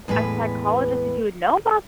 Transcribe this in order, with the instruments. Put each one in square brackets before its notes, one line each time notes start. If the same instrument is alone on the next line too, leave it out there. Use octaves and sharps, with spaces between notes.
[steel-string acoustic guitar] E2 A2 G#3 B4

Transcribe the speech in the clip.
a psychologist if you would know about